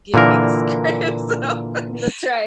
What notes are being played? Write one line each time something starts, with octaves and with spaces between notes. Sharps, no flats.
A#2 D3 E3 A#3 A#4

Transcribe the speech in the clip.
Give me the script. so that's right.